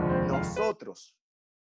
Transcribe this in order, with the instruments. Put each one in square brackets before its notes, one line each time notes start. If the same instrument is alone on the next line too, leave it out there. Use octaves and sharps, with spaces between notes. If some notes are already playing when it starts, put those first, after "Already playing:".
Already playing: [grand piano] F1 D#2 D3 F3 G#3
C4 C5
F4 F5
B4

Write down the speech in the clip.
Nosotros